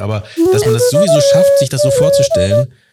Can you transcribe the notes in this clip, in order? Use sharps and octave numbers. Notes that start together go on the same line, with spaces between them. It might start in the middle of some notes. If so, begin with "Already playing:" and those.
E4
F#4
G#4
A4
B4
D5
E5
D5
C#5
D5
C#5
B4
C#5
E5
D5
D5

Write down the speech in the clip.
Aber dass man das sowieso schafft, sich das so vorzustellen,